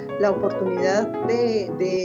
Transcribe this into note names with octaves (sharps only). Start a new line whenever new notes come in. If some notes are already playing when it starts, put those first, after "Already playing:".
Already playing: C#3 G#3 B3
C#5
A#2 G#3 C#4 B4
D#5
C#5
B4
A#4
B2 G#3 C#4 G#4
E4
G#4
A#2 G#3 B3 F#4
D#3 G#3 B3